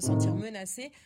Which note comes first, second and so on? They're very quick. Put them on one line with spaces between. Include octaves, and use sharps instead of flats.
C3 A2 D#3